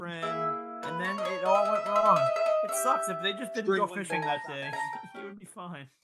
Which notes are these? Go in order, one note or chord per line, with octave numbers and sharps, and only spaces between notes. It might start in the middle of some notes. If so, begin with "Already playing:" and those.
A#3 E4 G#4 E5
B4
C#5
D#5
C#5
D#5
E5
D#5
E5
D#5
E5
D#5
E5
D#5
E5
D#5
C#4 G4 E5
G#5
A#5
G#5
A#5
G5
C#4 G4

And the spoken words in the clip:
friend, and then it all went wrong. It sucks. If they just didn't go fishing that day, African. he would be fine.